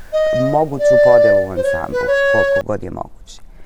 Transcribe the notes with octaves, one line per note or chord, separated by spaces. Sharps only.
D#5
D5
C5
C#5
B4
C#5